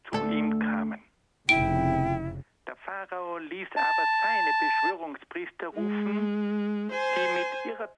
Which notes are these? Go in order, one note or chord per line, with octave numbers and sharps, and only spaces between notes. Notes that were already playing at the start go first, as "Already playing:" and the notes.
D2 A4
F1 F2 C#3 E4 G5 D7
A5
G#3
C5 G#5